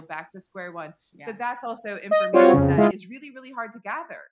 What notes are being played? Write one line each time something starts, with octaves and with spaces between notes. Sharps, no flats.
D#5
G3 C4 F4 F#4 C#5
F2 C#3
G#3 E4 F4